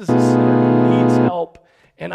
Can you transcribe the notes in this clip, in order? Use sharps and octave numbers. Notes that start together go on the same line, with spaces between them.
B2 A3 B3 D#4 F4 G#4